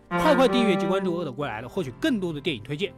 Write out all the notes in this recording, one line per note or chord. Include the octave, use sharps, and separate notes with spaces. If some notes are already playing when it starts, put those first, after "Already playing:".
F3
G3